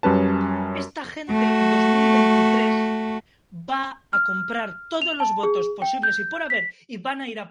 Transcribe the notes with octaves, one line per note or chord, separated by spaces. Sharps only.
F#2 G3 C#4 B4 A5
A3 F#4
F6
F7
A5
G#4
G5
G6
B6